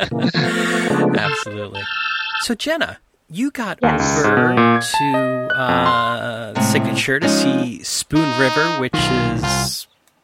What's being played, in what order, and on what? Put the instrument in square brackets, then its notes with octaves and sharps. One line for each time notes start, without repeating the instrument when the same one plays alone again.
[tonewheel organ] A#2 C#3 E3 A#3
F3 A3 B3 F5 C#6
C#3 F3 G#3 A3 B3 D4
A4 A5 C6 E6 F6 G6
C5
A5 E6 F6 G6
[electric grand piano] D#2
C#2
G#2
B2
A#2
G#6
A5
D#5
F#6
F2
C6
[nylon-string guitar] A2 C3 G#3
F3 G#3 C#4 D#4
[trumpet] D#4
[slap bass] B1 D#3 [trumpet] F4
[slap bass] C2 [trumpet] F4